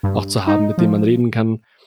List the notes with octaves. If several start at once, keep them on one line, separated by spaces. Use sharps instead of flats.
G2
D#4
F3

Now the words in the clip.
auch zu haben, mit denen man reden kann,